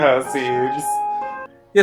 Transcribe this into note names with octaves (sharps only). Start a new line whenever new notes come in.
G#4 G5 A#5
G#5
C5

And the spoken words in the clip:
how it seems. Yeah,